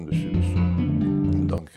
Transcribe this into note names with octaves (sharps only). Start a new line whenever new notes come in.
G2 E3
F2 F3
F2
D3 B3
A3
D3 G3
F2